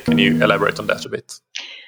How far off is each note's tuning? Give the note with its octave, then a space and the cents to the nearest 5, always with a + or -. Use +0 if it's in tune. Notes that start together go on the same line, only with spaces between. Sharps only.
D#3 +45 A#3 +35